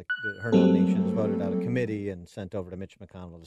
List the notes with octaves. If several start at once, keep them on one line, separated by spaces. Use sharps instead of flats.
F#6
F#3 G3 A3 A#3 C4 A4